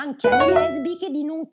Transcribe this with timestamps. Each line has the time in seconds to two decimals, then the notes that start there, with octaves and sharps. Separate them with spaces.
0.24 B4
0.32 F#5
0.40 C#5
0.48 F#4
0.56 E5